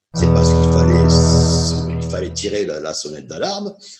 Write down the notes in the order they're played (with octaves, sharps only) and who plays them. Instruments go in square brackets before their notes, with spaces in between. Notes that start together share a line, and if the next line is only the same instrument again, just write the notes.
[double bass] E2 B2